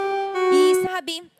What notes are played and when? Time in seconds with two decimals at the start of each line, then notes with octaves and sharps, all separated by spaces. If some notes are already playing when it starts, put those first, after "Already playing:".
Already playing: G4
0.34 F#4